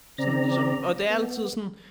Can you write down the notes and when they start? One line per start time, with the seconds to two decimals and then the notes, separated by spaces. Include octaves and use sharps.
0.18 C#3 C4 D5 A#5
1.10 B3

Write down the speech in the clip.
sådan ligesom, og det er altid sådan,